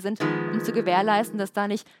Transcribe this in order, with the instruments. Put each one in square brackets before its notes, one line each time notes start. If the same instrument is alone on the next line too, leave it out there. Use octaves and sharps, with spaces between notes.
[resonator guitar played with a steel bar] D#3 F3 G#3 B3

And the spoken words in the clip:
sind, um zu gewährleisten, dass da nicht